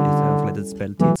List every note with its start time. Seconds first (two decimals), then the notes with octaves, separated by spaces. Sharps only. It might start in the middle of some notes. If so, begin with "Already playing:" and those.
Already playing: D3 G3 C#4 E4 A4
0.99 E3 F#3 A3